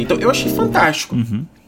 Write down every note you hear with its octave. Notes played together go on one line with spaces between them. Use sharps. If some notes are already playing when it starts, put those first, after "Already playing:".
Already playing: C3
G3 A#3 D#4
C3
G3 A#3 D#4
A#2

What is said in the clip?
Então, eu achei fantástico.